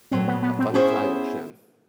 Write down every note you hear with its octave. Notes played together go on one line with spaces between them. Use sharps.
A#2 F#3 A3 C4
B3
B3
C4
B3 C#4 E4 G#4 C5 E5